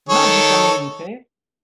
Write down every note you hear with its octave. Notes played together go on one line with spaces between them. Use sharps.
D#3 A4 C#5